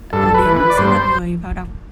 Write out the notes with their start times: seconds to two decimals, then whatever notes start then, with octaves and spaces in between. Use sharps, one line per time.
0.13 G2 A4
0.34 B4
0.46 E3
0.57 B4
0.70 D5
0.77 G2 C5